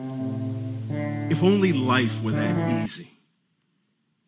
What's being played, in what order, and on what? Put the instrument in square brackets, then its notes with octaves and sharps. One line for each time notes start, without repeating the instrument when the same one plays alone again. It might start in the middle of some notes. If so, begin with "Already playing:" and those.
Already playing: [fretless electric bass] C3
[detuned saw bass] A2
[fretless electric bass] D3
[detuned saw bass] A2
[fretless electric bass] D3
F3
E3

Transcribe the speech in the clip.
If only life were that easy.